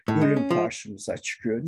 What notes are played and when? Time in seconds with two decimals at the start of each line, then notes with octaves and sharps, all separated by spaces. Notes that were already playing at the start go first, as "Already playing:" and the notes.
0.08 A2
0.21 G#3
0.36 C#4
0.51 F3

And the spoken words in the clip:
ölüm karşımıza çıkıyor.